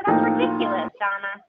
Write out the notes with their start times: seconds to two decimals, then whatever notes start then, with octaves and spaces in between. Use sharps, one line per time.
0.07 A2 F3 A#3 D#4 G4 A4
0.43 F4
0.60 F4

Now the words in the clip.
That's ridiculous, Donna.